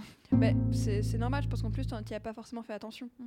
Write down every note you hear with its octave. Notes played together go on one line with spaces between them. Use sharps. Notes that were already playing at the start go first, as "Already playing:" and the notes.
A1 A2 A#3 C4